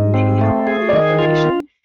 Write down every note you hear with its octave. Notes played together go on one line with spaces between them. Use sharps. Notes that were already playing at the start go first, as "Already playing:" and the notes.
Already playing: G#2 D#5
C4
A3
G#4
D5
D#3 D#5
F4